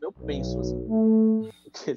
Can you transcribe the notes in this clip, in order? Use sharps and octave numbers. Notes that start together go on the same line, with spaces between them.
B1
A3